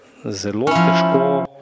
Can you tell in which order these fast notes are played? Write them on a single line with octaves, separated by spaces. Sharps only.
C#4 E4 F3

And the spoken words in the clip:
zelo težko